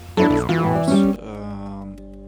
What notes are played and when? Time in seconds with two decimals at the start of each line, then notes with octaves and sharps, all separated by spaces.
0.17 F#3 D4 E4 A4
0.30 B1
0.49 E3 F4
0.63 A2
0.75 D5
0.87 G3 C#4